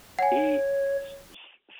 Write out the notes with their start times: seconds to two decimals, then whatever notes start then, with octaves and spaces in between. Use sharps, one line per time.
0.19 C#5 F#5 G#5